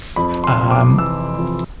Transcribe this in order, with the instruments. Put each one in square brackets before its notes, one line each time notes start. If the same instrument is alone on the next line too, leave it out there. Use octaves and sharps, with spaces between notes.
[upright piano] F2 B5
C6
C3
D6
E3 E6
F2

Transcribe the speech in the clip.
Ehm,